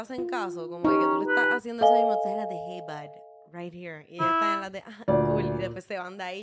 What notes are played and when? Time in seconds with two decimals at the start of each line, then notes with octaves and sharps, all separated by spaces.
0.18 F4
0.85 C#4 D#4 G4
1.28 B4
1.81 A4 D#5 F5 G#5 G7
4.20 E4
5.08 D2 A#2 D5